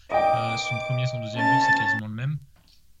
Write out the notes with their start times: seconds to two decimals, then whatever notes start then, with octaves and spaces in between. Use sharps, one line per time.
0.12 D#5 G5 D6
1.34 C#4 A5 A6